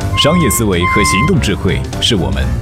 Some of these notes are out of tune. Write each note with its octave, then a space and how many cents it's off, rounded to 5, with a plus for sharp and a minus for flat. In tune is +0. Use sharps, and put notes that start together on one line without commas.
C6 +20
C6 +0